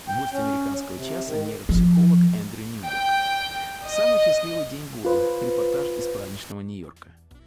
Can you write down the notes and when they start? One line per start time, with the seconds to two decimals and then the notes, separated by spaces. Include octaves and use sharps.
0.08 G5
0.33 C#4
0.96 C3
1.27 D#3
1.69 F3
2.86 G5
3.85 D#5
5.05 F4 B4 C5